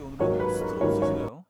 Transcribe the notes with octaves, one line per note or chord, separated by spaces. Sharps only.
G#2 D#3 F#3 A#3 C#5
B4
A#4
G#2 D#3 F#3 A#3 C#5
C#5